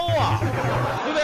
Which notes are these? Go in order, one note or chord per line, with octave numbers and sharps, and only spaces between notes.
A2
A2
A2
A2
B2
B2
B2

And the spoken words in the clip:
啊，对不对？